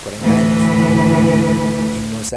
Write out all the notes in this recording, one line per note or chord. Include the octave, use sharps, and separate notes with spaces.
D2 A2 E3 B4